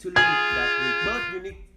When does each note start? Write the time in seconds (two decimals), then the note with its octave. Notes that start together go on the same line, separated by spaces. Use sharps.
0.16 F4 G#4 G#6